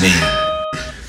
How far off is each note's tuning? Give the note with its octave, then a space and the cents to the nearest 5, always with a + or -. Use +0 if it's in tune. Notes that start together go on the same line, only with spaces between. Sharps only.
D#5 +5